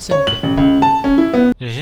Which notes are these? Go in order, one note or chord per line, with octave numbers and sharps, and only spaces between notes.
C#5
F#7
A1
C#2
A5
C#4
E4
B3